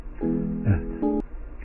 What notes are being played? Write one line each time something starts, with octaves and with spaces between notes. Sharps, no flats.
E3 G#3 B3 E4 G#4
A3 D4 G#4